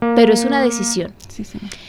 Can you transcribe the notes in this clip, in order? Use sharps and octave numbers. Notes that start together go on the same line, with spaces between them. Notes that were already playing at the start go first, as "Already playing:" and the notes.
A#3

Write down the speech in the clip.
Pero es una decisión. Sí, señor.